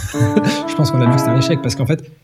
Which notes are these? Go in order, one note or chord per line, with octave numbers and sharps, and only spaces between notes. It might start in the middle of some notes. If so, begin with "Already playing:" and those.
D3 D4
E4
B2
C#3